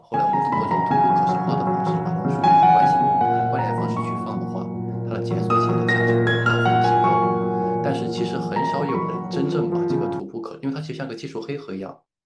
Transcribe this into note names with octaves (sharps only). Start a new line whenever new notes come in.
C#3 G#5
C#3 A#5
C#3 B5
F#3 A#5
C#3 G#5
F#3
F#3
C#3
F#3
F#3
F#3
C#3
F#3 G#5
F#3 F#5
C#3 G#5
C#3
A#2 F#5
A#2 F#5
A#2 A#5
F#3 B5
F#3 C#6
A#2
F#3
F#3
A#2
A#2
A#2
F#3
A#2 D#6
F#3
A#2 A#6
A#2
A#2 G#6
A#2 F6
F#3 F#5
A#2 G#5
F#3 C#6
F#3
F#3
A#2
F#3
F#3
F#3
F#3
F#3 A#5
F#3
C#6
F#3 B5
F#3
F3
F3
F3
C#3